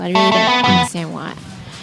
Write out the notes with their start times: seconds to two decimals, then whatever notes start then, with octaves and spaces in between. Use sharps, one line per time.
0.15 A3
0.32 A3
0.47 B3
0.64 B3